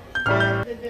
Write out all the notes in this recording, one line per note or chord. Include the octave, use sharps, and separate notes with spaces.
G6
A1 A2 G3 F6
G6